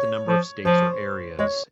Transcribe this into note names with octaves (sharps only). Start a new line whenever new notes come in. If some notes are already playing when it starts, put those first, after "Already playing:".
Already playing: C#5
F3
F3 C5
G#3 C#5